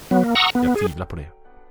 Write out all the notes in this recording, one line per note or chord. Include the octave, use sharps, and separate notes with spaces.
F#3 B3
A#3
F#5 A#5 C#6 D#6 E6
B3
G#4